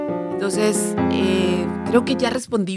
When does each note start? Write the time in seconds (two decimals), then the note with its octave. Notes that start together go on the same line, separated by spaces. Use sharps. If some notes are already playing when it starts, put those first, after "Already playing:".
Already playing: D4 F#4
0.08 F3
0.32 F#4
0.53 F3
0.75 G#3
0.98 F2
1.20 G#3
1.41 F3
1.64 F3
1.86 F2
2.07 F3